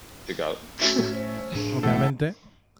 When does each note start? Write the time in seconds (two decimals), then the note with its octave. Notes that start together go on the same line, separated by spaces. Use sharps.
0.81 A3 C#4 F#4 E5
1.14 C5
1.55 A2 D4 G#4
1.83 D1 A2 E3 G#3 A4 E5 F#5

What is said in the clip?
Sí, claro. Eh, obviamente.